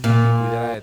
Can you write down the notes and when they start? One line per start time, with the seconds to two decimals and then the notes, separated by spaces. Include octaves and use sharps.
0.04 A#2